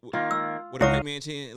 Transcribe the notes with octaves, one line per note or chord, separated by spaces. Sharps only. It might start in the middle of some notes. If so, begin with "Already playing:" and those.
D#3 A#3 F4
E6
C#2 E4 F#4 C#5 D#5 F5 D6